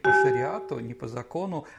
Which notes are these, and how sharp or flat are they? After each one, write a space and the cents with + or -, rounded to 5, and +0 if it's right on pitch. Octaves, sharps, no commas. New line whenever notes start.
G4 -40 G#5 +0